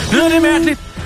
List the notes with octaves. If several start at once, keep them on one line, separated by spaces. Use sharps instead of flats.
E4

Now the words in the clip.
Lyder det mærkeligt?